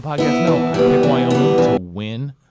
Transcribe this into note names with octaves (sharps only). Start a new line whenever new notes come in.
B3 E4
E3
G3 B3
E3
G3 B3
E3